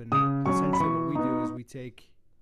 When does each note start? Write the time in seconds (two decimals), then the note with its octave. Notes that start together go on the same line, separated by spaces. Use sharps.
0.12 C#3 D#6
0.46 F#3 C#4 C#6
0.73 B5
0.80 E3 C#6
1.15 B3 D#4